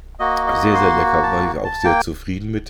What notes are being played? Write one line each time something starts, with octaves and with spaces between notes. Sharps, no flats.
A#3 F#4 D#5
D#5
C6
A5
A5
A#3 G5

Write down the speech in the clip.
sehr, sehr lecker. War ich auch sehr zufrieden mit.